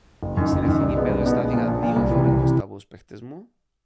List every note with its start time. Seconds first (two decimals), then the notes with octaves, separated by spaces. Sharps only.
0.23 F#1
0.37 F#2 D#3
0.52 F#1
0.66 F#2 D#3
0.81 C2
0.95 B2 G#3 B3 D#4
1.09 C2
1.24 B2 G#3 B3 D#4
1.39 A#1
1.53 A#2 F3
1.68 A#1
1.83 A#2 F3
1.96 C2
2.11 C3 E3
2.25 C2
2.40 C3 E3